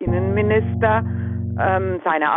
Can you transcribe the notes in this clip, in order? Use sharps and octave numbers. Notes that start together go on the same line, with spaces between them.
F#2 A#2